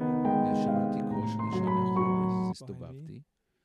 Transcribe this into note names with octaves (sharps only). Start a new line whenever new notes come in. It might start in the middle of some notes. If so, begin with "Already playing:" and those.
Already playing: D#3 B3
G#3 G5
C3 F5
A2 A#5
C6
F#3
B5
F#3 C#6